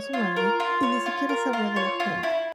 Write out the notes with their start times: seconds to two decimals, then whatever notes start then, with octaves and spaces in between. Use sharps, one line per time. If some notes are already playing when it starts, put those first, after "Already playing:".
Already playing: C#5
0.13 F4
0.36 A#4
0.60 F4
0.83 C#5
1.06 F4
1.29 A#4
1.53 F4
1.76 C#5
2.00 F4
2.23 E4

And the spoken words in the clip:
su madre y ni siquiera sabía de la junta.